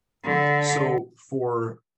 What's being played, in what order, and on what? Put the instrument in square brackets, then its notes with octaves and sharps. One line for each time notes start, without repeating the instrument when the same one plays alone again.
[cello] D3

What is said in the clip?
So for